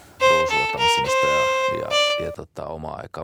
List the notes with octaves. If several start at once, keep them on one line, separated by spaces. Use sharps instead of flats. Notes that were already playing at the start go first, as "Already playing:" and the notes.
C5
A4
A#4
C5
D5